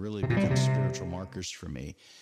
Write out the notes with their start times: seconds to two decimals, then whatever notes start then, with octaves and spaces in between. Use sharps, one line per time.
0.23 C3
0.30 A#2
0.37 G3
0.44 B2
0.51 C3